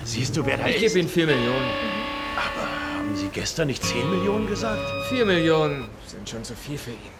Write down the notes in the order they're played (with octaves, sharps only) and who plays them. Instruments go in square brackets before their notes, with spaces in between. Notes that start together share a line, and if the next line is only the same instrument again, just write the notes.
[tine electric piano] A#2
G#2 B2 D3 D#3
F2 A2 C3 C#4
D#4 C7
[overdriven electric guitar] D4 C#5
[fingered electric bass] G1 G#2 F3 [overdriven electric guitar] C#3 [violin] A#4 [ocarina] C5
[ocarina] C#5 [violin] D#6
[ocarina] C5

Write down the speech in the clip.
Siehst du, wer da Ich ist? gebe Ihnen 4 Millionen. Aber haben Sie gestern nicht 10 Millionen gesagt? 4 Millionen sind schon zu viel für ihn.